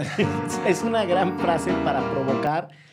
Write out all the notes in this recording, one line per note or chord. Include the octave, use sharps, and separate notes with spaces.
G2 D3 F#3 A#3
G2 D3 F#3 A#3 F#4
G2 D3 A#3
G2 D3 A#3 F#4
E2 C#3 G3 A#3
E2 C#3 G3 A#3 E4
A#2 G3 A#3
A#2 G3 A#3 E4